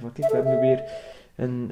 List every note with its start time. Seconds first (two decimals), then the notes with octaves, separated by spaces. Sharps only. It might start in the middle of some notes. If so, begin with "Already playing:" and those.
0.23 E5
0.30 A4
0.37 G#4
0.44 E5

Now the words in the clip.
van, kijk, we hebben weer een,